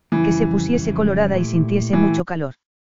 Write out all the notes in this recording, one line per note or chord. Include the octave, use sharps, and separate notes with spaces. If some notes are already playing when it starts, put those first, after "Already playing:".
F2 C#3 E3 G3
F2 C#3 G3
A#2 A3 E4 G4
A#2 E3 A3 E4 G4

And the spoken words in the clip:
que se pusiese colorada y sintiese mucho calor.